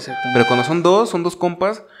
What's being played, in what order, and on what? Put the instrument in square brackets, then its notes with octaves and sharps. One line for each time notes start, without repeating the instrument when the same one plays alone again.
[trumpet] G5